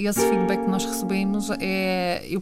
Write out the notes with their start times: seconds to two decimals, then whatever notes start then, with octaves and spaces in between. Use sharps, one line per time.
0.16 A#3 C#4 G4 A4 A#4